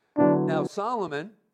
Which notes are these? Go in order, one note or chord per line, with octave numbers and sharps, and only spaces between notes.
D3 F#3 B3 D4 E4